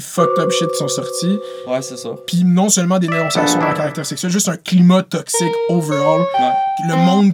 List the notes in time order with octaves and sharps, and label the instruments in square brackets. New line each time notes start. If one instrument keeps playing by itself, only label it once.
[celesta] F#4 B4 C5 C#6 D6
[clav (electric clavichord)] D5 E5
A#1 B3 A4
D4 E4 E5
[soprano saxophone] A#4
C#5
G5
C4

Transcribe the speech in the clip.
fucked up shit qui sont sortis. Ouais, c'est ça. Puis non seulement des dénonciations à caractère sexuel, juste un climat toxique overall. Ouais. Le monde